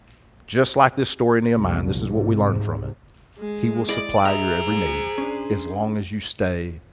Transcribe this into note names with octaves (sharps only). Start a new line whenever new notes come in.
C2 F2 A#2
G#2 C3
G#3
E4 G#4 D5 D#5
G#4 C5 D#5 E5 A#5 B5
C2 G2 A#2
C#4 D4